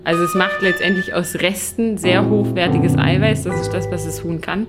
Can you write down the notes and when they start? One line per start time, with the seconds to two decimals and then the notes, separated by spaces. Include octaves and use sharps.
0.12 D#6
0.35 D5
0.62 A6
2.04 A#2 G#3 C4 E4 F#4 G#4
2.66 F#2 A#2 D3 B3 C4
3.48 G#1 G4 B4 B6